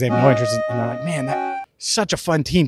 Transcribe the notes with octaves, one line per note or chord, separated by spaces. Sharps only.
C#4 F#4 D#5
C#4 F#4
C#4 F#4 G5